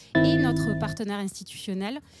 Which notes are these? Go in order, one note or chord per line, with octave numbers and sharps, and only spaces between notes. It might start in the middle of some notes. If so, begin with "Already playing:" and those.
G1 D#3 C4 E4 A6